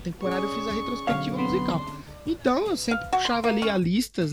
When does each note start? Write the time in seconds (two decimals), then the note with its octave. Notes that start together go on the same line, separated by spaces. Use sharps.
0.23 C#4 G#4 D5 C#6
1.07 B1 D3 C4 C#5 F5
1.37 B3 C6
2.91 F5
3.13 F#4
3.25 C6
3.44 A#3
3.62 C#4